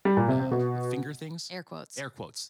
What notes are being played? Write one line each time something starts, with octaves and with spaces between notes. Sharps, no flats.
G3
A#2
C3
C4
B2